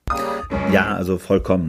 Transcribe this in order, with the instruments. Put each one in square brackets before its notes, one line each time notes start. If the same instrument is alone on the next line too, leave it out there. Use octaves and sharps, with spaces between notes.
[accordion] C#3 G3 A#3 [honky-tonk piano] D#6
[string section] C#2 [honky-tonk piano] F#2 [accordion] C#4